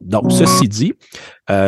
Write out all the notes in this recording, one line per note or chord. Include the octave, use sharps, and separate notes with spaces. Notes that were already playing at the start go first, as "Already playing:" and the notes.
B2 F#3
C#6